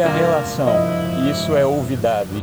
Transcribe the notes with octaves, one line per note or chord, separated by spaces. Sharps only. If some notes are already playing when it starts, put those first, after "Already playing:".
C2 A#3 D4 F4 A#4 D5
F3 E4 D#5